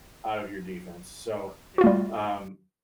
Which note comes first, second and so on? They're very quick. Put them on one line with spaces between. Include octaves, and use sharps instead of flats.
F#4 F4 A3 G3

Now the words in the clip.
out of your defense. So, yeah. um,